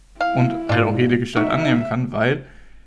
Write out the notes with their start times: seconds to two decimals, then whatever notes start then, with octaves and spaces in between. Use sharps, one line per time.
0.20 E4 F5
0.69 G#2 D4 F4
1.36 D#4 F#4 E5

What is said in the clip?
und halt auch jede Gestalt annehmen kann, weil